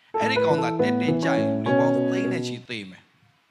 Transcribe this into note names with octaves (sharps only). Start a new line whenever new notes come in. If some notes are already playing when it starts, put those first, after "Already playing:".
A4
A2
B4
E3
A4
A2 B3
E3
C#4
A2
B2 C#4
B2
B2